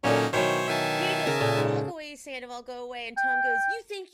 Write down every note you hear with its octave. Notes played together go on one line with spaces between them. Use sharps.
A#2 D3 F#3 A#3 C#4 D#4
B2 D#3 E3 F#3 C5 C#5
D#3 E5 G#5 A5
C#3 A#4
A#2 A4
G#2
G5